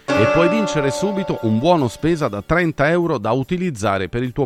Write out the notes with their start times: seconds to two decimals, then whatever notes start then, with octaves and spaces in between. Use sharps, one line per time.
0.08 F#3 C#4 D4